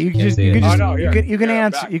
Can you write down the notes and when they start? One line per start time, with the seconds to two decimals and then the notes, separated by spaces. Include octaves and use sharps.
0.14 A2
0.37 G2
0.55 A2
0.60 G2
0.81 F2
1.04 E2